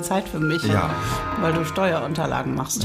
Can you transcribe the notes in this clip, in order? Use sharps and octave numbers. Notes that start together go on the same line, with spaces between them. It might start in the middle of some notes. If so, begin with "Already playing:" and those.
Already playing: F3
F6
C#3
D#3 D#6
F2
F#2
F2
F#2